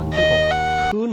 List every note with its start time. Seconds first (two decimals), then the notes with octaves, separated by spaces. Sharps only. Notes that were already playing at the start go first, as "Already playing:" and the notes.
Already playing: D#2 D#3
0.14 D#5
0.51 F#5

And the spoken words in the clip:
안 되고 큰